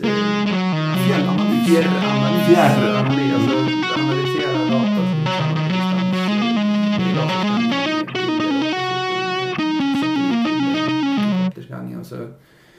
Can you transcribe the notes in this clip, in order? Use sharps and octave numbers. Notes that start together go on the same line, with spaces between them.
A#3
G#3
G#3
F#3
D#3
F#3
G#3
A#3
F#3
F#3
G#3
C#4
C#4
D#4
D#4
F#4
D#4
F#4
F#4
F#4
D#4
A#3
G#3
F#3
D#3
F#3
D#3
D#3
F#3
F#3
G#3
A#3
G#3
F#3
D#3
F#3
G#3
A#3
C#4
D#4
F#4
D#4
D#4
C#4
D#4
F#4
D#4
C#4
C#4
D#4
C#4
A#3
D#4
C#4
D#4
D#4
C#4
G#3
F#3